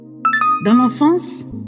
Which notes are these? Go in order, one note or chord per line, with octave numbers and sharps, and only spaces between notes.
E6
A6
D#6